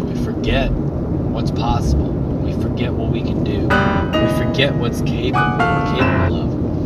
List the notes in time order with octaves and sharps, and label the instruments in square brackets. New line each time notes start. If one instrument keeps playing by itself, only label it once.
[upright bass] F#1
F1
D#3
C3
D1
C4
G2
C#2
D3
C#3
C#4
[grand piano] A1 G3 D#6 F#6
E3 D#5 F7
F#5 G#5 D6 D#6 F#6
A3 F5 F6
F#1 F#2 C4 E4 E7